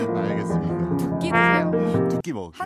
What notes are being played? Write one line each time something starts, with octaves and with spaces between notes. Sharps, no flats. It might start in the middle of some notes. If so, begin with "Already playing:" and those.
Already playing: A2 A#3
F3
A1
E2
F3
C#3
F1
F3 A#3
D#4
A#3
C3